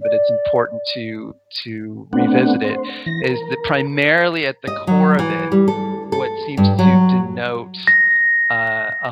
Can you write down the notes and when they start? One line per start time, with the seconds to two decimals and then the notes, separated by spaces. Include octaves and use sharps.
0.01 D5
2.13 A3 B3 C4 D4 F#5
2.65 C5
3.06 E3 A#6
3.24 A#4
4.67 D#5
4.87 F#3
5.19 E3
5.52 G3
5.68 A4
6.12 A4
6.57 G2
6.79 F#3
7.87 A#6